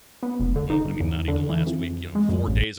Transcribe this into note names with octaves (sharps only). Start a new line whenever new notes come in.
B3
F1
D3
D#4
G1
E2
D3
E3
F2
G#3
F#2
A1